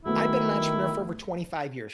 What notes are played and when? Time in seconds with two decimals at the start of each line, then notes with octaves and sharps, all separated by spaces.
0.05 D#3 F#3 A3 B3 E4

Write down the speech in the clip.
I've been an entrepreneur for over 25 years.